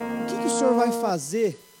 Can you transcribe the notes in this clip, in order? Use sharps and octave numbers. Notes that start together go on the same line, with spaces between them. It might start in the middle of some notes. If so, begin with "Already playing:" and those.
Already playing: F2 D#3 A#3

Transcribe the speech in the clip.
o que, que o Senhor vai fazer?